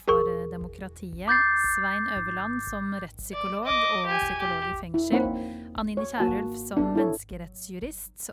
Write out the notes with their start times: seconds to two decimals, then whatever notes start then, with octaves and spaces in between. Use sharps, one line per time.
0.08 G#4 A#4 C#6
1.28 D6 G6 A6 C7
3.33 D5
3.65 D#5 D6
4.06 G4 G#5
4.38 G4
4.94 E4
5.12 A#3 C4 D#4 C#5 F#5 B5
5.97 C#5
6.18 A#3 F#4 G#5 A5
6.77 B3 D4 E5
6.95 E4 A4 C#5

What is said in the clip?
for eh, demokratiet. Svein Øverland som rettspsykolog og psykolog i fengsel. Anine Kierulf som menneskerettsjurist.